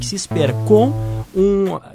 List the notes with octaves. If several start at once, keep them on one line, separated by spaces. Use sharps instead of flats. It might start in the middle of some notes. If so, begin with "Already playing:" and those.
A2